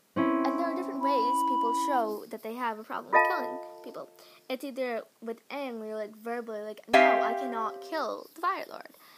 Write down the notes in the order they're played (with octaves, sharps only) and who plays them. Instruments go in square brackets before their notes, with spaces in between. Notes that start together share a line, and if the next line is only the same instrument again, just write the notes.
[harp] C4 C#4 E4
[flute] B5
[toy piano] F4 A4 D#5 F5 A5
[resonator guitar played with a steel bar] C4 G4 C#5 E5 F5 G#5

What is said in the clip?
and there are different ways people show that they have a problem with killing people. It's either with you're like verbally like, no, I cannot kill the Fire Lord.